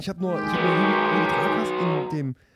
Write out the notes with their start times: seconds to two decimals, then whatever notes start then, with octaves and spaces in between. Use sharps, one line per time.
0.20 D#3 G#3 G4
0.55 F#3 B3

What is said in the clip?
Ich habe nur, ich hab nur Juli- Judith Rakers in dem